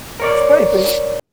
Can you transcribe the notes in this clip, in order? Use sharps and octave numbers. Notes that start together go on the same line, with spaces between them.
A#4 C#5 D5